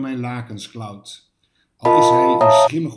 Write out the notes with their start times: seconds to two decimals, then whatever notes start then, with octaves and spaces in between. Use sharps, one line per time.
1.85 F4 A#4 D#5 F5 A5 B5
2.41 C#5 E5 F5 A5 A#5 D#6